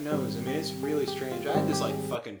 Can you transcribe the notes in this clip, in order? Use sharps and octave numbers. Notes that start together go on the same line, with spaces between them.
G#2 D#3 G3 C4 G4
G4
G#4
G4
F4
G#4
G#2 D#3 G3 C4 G4
G4
G#4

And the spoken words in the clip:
knows? I mean, it's really strange. I had this like fucking